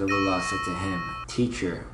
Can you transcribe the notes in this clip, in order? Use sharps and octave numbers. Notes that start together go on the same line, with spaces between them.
C#6 E6 A#6 D#7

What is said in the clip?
of the law said to him, Teacher,